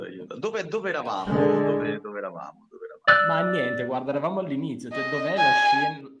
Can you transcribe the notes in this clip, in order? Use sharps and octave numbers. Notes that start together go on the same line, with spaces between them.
D3 G#3
D5 E6 F#6
D#5
G#5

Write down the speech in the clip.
aiuto. Dove, dove eravamo? Dove, dove eravamo? Dove eravamo? Ma niente, guarda, eravamo all'inizio, cioè dov'è la scena,